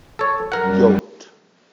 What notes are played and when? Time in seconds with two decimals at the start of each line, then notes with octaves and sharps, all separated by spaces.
0.19 A4 C#5
0.52 F#2 G3 A#4 F#5